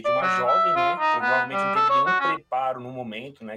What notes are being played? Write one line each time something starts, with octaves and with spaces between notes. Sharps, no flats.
D5
F#3
E5
F4
D#4
B3
G3
A4
C#5
F#4
C#4